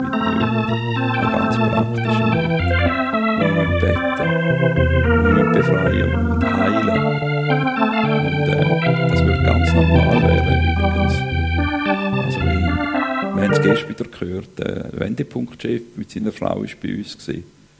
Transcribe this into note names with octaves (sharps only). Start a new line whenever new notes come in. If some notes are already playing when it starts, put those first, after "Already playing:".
Already playing: C4
A3 A#5
A#2 A5
A#2 A#5
C4 A5
G5
A3 A5
A#2 A5
A#2
G5
A3 A5
E3 G5
G5
F2 F5
C5
D5
C4 E5
A3 E5
E3 D5
F2
C4
D5
E3 C5
C3
E2 C5
A#3 A#4
A#4
E3 A4
C3 A#4
E2 C5
A#3
C4 E5
A3
D3 F5
D3
C4 G5
G5
A3 A5
F5
D3 G5
D3
E3 G5
E5
C3 F5
E2
E2
E3 A5
C3 G5
A5
E2 G5
E2
G3
C3
E2
D4
G3 A5
C3 A5
E2 F5
D4
C4 E5
G3
C5
D3 A#4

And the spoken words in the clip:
mit Nöten, auch ganz praktischen Nöten, wo wir beten müssen, wo wir befreien wo wir heilen Und äh, das würde ganz normal werden, übrigens. Also, weil wir haben es gestern wieder gehört, der Wendepunktchef mit seiner Frau war bei uns.